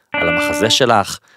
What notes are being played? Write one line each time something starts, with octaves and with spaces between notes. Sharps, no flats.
D4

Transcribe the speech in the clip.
על המחזה שלך,